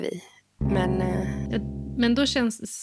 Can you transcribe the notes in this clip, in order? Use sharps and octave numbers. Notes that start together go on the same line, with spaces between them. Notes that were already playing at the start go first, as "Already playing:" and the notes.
C#2 C3